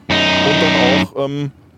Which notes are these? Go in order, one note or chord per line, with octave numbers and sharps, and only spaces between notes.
F#2 D#4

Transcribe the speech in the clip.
und dann auch ähm,